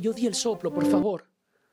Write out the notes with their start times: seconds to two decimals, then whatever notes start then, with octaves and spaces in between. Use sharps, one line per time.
0.09 C4
0.30 C4
0.49 F3 F4
0.69 G2 D3 F3 D4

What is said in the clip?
yo di el soplo, por favor.